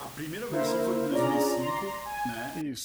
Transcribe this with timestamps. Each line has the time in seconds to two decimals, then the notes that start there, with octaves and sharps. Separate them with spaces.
0.50 D3 A#3 E4 A#4 C5
1.11 C#4 D4 F4 G#4 D5 A#5
1.58 D5 A#5 C6
2.06 G#5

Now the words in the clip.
a, a primeira versão foi de 2005, né? Isso.